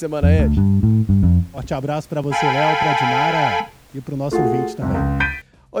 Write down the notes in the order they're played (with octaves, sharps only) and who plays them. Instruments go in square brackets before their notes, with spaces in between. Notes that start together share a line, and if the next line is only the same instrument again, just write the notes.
[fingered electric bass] F2
D2
G2
A2
G2
F2
[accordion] A4 F5 G5 G#5 B5
[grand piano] A3 F4 F#4 G#4
C2 F2
C#2
G6 A6 B6 D7 D#7